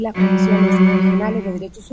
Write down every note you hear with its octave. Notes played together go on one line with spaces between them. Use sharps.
F#3 G3